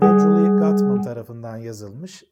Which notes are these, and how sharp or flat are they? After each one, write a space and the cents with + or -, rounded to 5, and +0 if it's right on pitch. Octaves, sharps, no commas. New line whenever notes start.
G3 +0 G#4 +0 F#5 +20